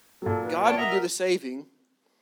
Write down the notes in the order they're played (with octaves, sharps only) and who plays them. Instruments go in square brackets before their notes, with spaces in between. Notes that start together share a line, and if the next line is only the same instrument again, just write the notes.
[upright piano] A#2 F#3 [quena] A4
[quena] B4
[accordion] C#5 G5 A5 [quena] D5
[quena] A#4 [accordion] D#5 E5 A#5 [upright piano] F#5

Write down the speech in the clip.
God would do the saving,